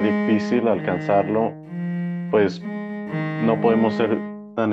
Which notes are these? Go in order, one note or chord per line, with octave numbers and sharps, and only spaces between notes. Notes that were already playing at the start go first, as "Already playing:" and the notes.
Already playing: G#3
D#3
F3
G#3
D#3
G#3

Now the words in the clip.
difícil alcanzarlo, pues no podemos ser tan